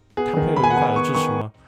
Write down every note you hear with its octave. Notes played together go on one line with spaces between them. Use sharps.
B3 G#4
D#3
D#3 B5
G#5
F#5
B3 G#5
B3 C#6
D#3 C#6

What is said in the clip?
template 语法的支持吗？